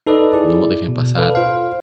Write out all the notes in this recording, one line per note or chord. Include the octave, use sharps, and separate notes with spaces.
D#4 A4 B4 D5 D#5
E4 G#4 D5
B2
A4 B4 D5 F5
F4 C5 F5